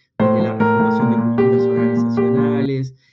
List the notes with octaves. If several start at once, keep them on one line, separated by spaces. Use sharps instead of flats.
A2 C5
A2
A2 A#4
A2
A#2
A#2
A#2 G4
A#2
A#2
A#2
A#2 G4
A#2